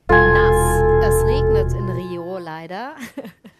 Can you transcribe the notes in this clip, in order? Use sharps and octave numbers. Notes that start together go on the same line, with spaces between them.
D#1 B2 G3 F4 A4 G#5